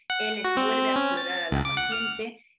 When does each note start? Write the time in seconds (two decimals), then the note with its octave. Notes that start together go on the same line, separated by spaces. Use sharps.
0.10 F#5
0.45 F#4
0.57 C4
0.96 C#4
1.17 A6
1.51 C#2
1.65 D6
1.77 F#5
1.92 F6